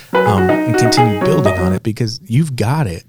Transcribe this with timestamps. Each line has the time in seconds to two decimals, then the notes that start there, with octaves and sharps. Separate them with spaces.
0.13 F#3 B4
0.25 G#4
0.38 F#4
0.49 D#4
0.74 F#4
0.85 D#4
0.97 G#4
1.21 F#3 C#5
1.46 D#5
1.58 F#3